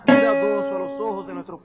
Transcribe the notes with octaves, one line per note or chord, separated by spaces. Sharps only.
C#4